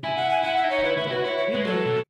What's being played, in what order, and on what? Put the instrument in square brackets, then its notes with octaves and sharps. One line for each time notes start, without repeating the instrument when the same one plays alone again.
[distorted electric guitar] E4 [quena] G#5
[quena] F#5
G#5
[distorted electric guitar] E4 [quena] F#5
[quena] E5
[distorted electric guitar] D#4
[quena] C#5
[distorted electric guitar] E4 [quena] B4
[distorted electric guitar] E4 [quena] B4
[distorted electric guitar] E4
[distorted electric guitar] F#4 [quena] B4
[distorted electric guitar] E4 [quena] C#5
[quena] C#5
[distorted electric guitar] G#3 [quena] B4
[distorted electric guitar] F#3 [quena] A4
[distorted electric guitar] B2